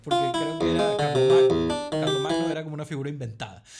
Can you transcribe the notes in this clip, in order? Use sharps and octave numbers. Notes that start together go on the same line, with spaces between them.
F4
E4
E2
G#3
D3
C3
C3
E2
D4
D#3
G4
E3